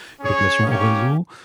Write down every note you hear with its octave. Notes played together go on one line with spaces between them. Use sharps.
C#4 G#4 C#5
A#3 C#4 G4 C#5